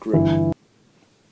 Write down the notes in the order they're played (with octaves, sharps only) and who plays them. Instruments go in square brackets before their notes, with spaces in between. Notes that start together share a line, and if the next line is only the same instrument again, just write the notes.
[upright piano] G1 [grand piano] E3 E4